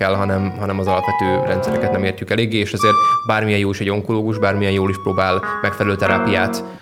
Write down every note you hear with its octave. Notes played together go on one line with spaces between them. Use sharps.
B3
A#4
A#4
G#5
B5
C3
E2
D2
B3
D6
B4
C#6
G#3
F#3 A#3 E4 C5